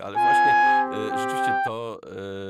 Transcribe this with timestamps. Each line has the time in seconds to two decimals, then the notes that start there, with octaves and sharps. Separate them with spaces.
0.15 C4 F4 G#5
0.62 C4 G4
1.10 C4 G4 G5